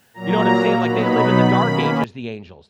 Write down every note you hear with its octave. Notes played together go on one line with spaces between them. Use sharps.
A#2 F#3 A#3 A#5
B2 F#3 B3 D#4 B5
D#3 A#3 C#4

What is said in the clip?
You know what I'm saying? Like they live in the dark ages, the angels.